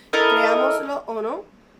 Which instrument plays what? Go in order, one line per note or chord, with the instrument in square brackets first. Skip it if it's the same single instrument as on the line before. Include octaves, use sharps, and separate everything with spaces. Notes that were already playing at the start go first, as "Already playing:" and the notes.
[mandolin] E4 A4 A#4 D#5